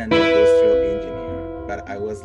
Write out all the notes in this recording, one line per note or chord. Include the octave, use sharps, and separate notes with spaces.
E4 B4